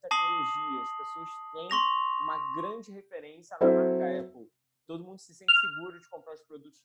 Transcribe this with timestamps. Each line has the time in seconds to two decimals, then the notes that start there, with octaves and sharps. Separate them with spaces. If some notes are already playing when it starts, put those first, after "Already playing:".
0.11 A5 D6 D#6 A#6 C7 F#7
1.70 C6 C#6 A#6 F7
3.61 F#3 C4 E4 A4 C5 E5
5.48 F6